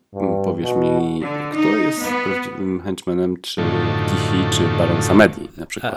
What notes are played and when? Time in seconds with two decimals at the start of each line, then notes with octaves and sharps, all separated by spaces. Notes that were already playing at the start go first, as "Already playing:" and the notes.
0.14 G2
0.64 B2
1.20 D3
1.54 D#4
2.02 B3
3.58 F#2 A2 D3 D#3 F3 A3